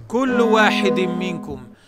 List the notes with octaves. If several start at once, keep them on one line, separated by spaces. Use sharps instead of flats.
G#3 B3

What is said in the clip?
كل واحد منكم